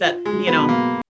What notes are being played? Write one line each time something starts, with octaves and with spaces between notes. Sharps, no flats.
F4
G#3
F#3
B3
B2
A#3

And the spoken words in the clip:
that, you know,